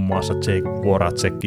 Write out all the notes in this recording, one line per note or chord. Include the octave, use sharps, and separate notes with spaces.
F#2 C#3 A3 A4
F#4
F#4
A2 F#3 A3 C#5
B4
F#4
F#4
E3 A3 E4